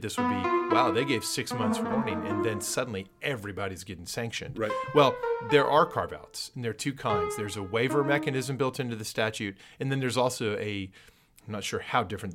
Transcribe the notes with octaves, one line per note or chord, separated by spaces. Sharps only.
B3
F4
E4
B3
A3
A#3
A#3
A3
D#4
F4
C5
B4
A#4
A4
G#4
D#4